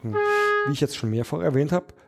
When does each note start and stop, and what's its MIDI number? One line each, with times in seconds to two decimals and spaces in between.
0.14 0.67 68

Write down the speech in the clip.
Und wie ich jetzt schon mehrfach erwähnt habe,